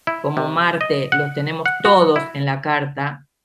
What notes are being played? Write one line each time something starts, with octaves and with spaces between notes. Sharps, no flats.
E4
C3
D#5
F#5
F#5
F#4
E4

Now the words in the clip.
como Marte, los tenemos todos en la carta,